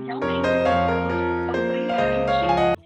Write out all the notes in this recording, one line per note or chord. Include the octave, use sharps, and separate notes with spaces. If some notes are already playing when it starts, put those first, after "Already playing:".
Already playing: C3
F2 A#4 C#5
C5 D#5
F2 C#5 F5
A#4
F3 A#4
A#3 C5
F5
C#2 C5 D#5
C#5 F5
F3
G#5
D#5 F#5